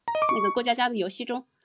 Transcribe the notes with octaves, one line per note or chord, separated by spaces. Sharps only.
A#5
D#5
D6
C#6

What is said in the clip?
那个过家家的游戏中，